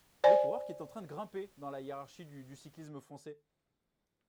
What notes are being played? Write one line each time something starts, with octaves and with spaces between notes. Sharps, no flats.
C5 D5 G#5